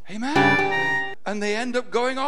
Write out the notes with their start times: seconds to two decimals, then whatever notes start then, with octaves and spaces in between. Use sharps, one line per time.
0.35 G2 C#3 G4 D5
0.59 G4
0.71 A#5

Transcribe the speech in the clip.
神様の油の注ぎが彼らの上に来るわけですよ。神様の油の注ぎが彼らの上に来るわけですよ。神様の油の注